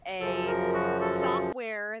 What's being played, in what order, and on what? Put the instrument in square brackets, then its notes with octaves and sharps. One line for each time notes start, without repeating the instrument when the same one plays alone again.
[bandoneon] F#2 C#3 F3 A4
A#4
F#4
A4
A4